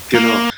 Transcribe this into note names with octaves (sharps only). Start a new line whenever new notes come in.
A#3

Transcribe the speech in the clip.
Genau.